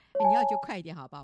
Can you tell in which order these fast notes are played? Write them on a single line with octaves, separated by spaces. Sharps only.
C#5 A5 G#5